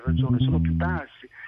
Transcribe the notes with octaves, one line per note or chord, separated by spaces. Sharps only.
E2
C3
B2
C3
E2